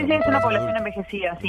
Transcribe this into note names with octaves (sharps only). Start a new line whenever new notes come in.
D#5
E5
E5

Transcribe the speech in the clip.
Sí, sí, es una población población adulta. envejecida, sí.